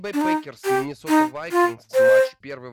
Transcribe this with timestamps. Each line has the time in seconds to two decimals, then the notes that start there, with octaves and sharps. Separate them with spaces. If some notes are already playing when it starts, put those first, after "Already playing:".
0.13 D4
0.21 D#4
0.65 G4
1.08 D#4
1.51 F4
1.94 C5